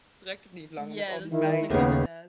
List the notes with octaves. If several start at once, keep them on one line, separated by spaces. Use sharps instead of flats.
D#3 E4
D#2 C#3 A3 B3